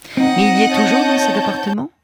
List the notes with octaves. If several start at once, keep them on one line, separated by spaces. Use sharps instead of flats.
C4 D#4 D#5 F#5
C#5 A5 G6